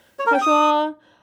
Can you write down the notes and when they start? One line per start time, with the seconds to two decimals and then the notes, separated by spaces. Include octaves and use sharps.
0.19 C#5
0.27 A#4
0.34 G5
0.42 D#6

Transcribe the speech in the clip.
他说，